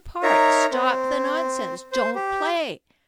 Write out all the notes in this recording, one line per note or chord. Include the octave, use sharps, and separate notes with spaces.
D#4 A#4 C#5 E5 A#5
C4
C5
G4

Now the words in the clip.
part. Stop the nonsense. Don't play.